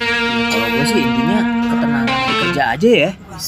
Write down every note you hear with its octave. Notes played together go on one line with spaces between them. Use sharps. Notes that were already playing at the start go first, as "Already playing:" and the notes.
Already playing: A#3
C4
A3
F3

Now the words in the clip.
Iya kalau gue sih intinya ketenangan di kerja aja ya.